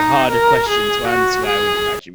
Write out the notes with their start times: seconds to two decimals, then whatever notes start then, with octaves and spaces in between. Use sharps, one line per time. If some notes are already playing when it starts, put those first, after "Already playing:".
Already playing: D#4
0.31 A#4
0.69 G#4
1.08 F#4
1.46 G#4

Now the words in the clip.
harder question to answer, I would imagine,